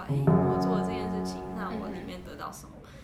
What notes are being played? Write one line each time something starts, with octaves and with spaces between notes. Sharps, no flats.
C#3
F#2